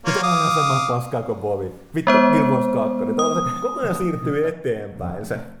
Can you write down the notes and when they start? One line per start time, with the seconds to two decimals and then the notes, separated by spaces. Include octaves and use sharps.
0.06 A#3 F4 C#5
0.23 F5 D6 D#6
2.07 G#3 B3 C5
3.19 D#6